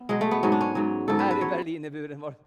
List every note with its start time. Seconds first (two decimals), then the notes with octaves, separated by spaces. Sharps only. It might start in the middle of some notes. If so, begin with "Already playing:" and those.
Already playing: B3
0.09 B2 F#3 G#3
0.21 A3
0.31 B3
0.43 G#2 F#3 C#4
0.52 D4
0.61 C#4
0.75 G#2 F#3
1.08 G#2 F#3 A4
1.19 B4
1.31 B4
1.41 F#3 C#5